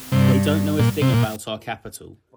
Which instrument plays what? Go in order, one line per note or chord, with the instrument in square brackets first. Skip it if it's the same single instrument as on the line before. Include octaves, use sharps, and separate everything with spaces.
[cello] G2 [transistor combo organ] C3
[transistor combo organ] A#2
C3
A#2